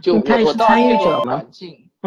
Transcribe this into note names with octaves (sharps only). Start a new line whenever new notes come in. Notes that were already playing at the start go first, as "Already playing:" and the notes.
A5
D5 E5
C6